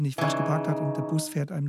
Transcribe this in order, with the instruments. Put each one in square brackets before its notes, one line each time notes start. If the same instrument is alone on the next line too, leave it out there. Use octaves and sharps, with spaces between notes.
[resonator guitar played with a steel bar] C#3 E3 [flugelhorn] D#4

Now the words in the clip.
nicht, falsch geparkt hat und der Bus fährt einem